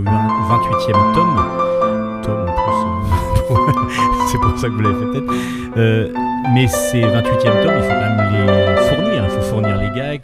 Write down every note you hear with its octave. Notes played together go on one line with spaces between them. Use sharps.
A2 A5
C6
F3 C4 C6
D6
A2 C6
C6
F3 C4 D6
D6
A2 D6
F3 C4
A5
B5
A2 C6
F3 C4 B5
B2 C6
D6
B3 C6
B5
B2 D6
B3 D6
B2 D6
B3
B2 A5
G5
B3
D5
B2 D5
C5
G3 C4 D5
E5
B2 F5
E5
G3
C4
D5
E5
B2 D5
G3 C4
B2 E5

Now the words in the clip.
20 28e tome. Tome en plus, euh, c'est pour ça que vous l'avez fait peut-être. Euh, mais ces 28e tomes, il faut quand même les fournir. Il faut fournir les gags.